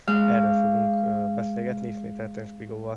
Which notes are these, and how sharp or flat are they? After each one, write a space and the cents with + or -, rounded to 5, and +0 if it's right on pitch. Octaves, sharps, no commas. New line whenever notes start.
G#3 +0 F5 -20